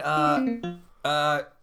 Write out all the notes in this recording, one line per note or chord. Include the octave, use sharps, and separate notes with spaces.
D#4
D4
C4
A#3
F3 F4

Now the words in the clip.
Uh, uh,